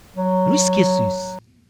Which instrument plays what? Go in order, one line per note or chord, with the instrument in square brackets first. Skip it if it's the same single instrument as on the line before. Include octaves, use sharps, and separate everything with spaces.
[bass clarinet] F#3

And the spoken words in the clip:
Eu não esqueço isso.